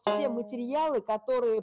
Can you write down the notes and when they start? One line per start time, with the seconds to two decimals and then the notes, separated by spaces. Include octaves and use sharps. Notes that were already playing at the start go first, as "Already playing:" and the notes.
0.07 G#3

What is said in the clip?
все материалы, которые